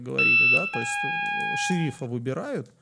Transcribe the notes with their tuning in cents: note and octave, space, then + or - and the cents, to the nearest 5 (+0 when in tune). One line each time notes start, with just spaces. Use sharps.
E6 +15
G#5 -25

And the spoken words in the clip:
говорили, да, то есть э, шерифа выбирают,